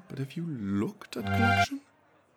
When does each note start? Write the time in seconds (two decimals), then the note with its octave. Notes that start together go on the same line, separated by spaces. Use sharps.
1.20 G2 F5 G5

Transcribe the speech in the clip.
but have you looked at collection?